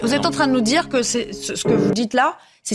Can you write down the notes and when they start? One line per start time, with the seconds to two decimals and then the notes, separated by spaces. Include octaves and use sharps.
0.01 C#3 G#3
1.65 B2 D3 D#3 F3 G#3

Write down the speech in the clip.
Vous êtes en train de nous dire que c'est ce que vous dites là, c'est